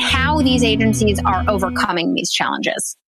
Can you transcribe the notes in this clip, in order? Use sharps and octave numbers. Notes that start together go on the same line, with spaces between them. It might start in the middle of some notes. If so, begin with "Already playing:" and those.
Already playing: B3
E2
E2 C#4
B2
B3
E2
E2 B3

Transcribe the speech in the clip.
how these agencies are overcoming these challenges.